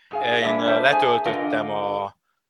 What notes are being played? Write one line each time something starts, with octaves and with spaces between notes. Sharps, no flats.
G#2 G#4 F5
G3 G#3 C4 D4 C#5 E5
A3 A#3 C5
G#4 G#5 A5
D3 F4 A#4 D#5 F5 G5